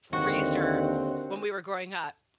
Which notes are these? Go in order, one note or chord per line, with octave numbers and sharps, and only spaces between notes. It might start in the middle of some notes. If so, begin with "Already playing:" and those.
D#2 D3 C4 F#4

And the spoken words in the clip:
freezer when we were growing up.